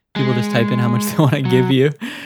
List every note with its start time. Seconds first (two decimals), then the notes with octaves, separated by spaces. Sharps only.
0.16 G#3
1.45 F#3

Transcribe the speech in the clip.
People just type in how much they want to give you.